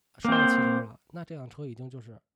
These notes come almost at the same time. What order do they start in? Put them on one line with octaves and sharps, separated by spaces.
A#3 C4 C5